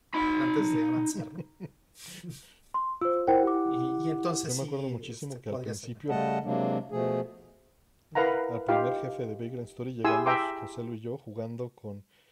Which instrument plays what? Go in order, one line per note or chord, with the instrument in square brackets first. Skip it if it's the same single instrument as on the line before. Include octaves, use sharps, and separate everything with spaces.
[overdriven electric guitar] D#4 B5
[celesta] C6
[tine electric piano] F4 [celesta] C5 E6
[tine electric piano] E4 F#5 [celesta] A#4 C5 G5
[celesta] G4 D6
[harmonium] C#3 G3 A3 D#5 F#5 A5
C3 F#3 G#3 A#3 D4
B2 F3 A3 G#4
[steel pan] E4 A#4 B4 F5 F#5 A#5
D#4 F4 G4 F5
E4 G4 G#4 G#5 C6 E6
E5 G5 A#5 C6 D6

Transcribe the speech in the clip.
antes de avanzar, ¿no? y, y entonces Yo me acuerdo sí, muchísimo este, que al principio, al, primer jefe de Vagrant Story, llegamos José Lu y yo jugando con